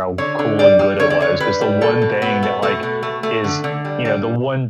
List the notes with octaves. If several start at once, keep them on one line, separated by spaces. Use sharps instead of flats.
D3 C#5
D3
G3 D5
G3
D3 C#5
D5
D3 C#5
G3 B4
G3
B2 A4
B2
A3 B3
A3
B2 A3
B2
A3
A3
D3
D3
G3
G3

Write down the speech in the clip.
how cool and good it was because the one thing that like is you know the one